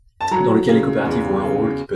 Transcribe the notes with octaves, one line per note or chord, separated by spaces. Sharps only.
A5
F#3 A#5
C#3
E2
C#3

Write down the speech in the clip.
dans lequel les coopératives ont un rôle qui peut